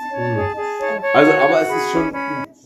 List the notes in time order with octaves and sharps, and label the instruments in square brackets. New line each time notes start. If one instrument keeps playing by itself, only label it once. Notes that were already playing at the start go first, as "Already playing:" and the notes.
Already playing: [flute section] A5
C#5
G#4
G#4
C#5
C#5
F#4
F#4
G#4 B5
C#4
C#4 B5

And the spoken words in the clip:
Hm. Also, aber es ist schon ein,